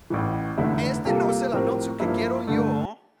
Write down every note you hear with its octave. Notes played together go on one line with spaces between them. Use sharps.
A1 A2 E3
F1 E2 D3 A3 E4
C3 G3 A#3 F4 A4
A2 F3 C4 G4 A#4
G2 F3 A#3 E4
G2 D3 A3